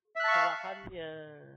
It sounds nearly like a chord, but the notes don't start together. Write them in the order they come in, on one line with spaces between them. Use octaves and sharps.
E5 F#6 A5 C#6 F5